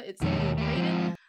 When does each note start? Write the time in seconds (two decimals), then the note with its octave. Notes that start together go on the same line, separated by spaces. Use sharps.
0.22 F2 B2 D#3 G#3 C#5
0.38 D#2
0.58 A3 G4
0.77 F3 G#3 C4